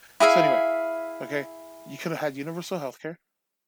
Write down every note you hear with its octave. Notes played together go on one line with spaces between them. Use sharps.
E4 G#4 E5 F5